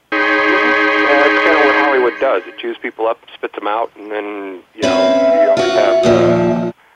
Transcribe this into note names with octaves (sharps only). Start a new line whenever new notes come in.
D#4 G#4 C#5 G5 B5 C6
C4 C#4 B4 E5
F4 F#4 E5
D#2 A#2 F3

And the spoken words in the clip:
hmm Yeah, that's kind of what Hollywood does. It chews people up, spits them out, and then you know we always have the